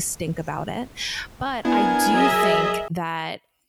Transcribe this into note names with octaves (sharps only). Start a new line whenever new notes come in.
B3 D4 E4 A#4 G#5 G#6
F#3 G#4 D#5 E5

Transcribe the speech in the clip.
stink about it. But I do think that